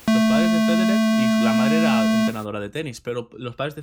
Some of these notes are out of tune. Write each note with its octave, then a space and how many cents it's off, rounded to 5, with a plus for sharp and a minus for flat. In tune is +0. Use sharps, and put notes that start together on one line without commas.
A3 +5